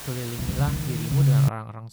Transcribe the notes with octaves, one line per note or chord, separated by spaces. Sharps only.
E3
D#3
C#3
D#3
C#3